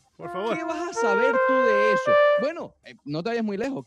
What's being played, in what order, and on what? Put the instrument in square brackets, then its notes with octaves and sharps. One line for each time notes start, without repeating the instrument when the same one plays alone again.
[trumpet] F4
A#4
C5
D5